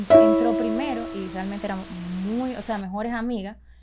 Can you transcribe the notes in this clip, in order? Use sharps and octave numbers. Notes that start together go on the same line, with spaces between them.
E4 C#5 E5